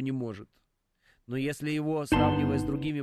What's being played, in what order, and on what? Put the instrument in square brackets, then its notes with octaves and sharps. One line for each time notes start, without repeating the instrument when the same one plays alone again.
[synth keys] G1 B3 [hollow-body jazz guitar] D#4 A5 C6